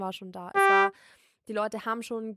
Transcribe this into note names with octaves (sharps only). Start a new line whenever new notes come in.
G4